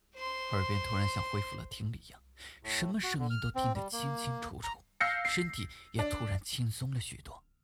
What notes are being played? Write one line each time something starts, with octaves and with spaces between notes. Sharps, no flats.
C5 C6
A2
F#4
D3
F6
C4
G3
A#3
A#5
F5 E6 G6 A#6 C7 C#7
C7
D4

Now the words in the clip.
耳边突然像恢复了听力一样，什么声音都听得清清楚楚，身体也突然轻松了许多，